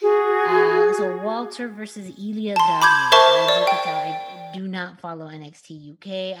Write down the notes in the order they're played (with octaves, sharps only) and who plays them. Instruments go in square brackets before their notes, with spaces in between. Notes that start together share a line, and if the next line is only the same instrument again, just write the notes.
[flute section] F#4 G#4
[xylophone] A5 C6
B5 D6 G6 G#6
A#4 C5 E5 A5 C#6
D5
G5